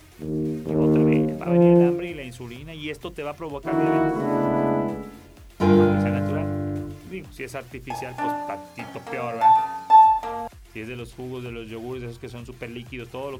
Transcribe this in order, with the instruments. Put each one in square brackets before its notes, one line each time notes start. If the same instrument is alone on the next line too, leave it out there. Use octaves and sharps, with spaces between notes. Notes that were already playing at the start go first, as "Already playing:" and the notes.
[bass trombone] D#2
D#2
F3
[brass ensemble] D3 D#3 F3 A#3 E4 F#4
C#3 G#3 A3 B3 D4 E4
[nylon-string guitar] G2 D3 F4 A#4 G5 G#5
[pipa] G#5
D4
C#4
A#3
A5
C#3
A5
A#3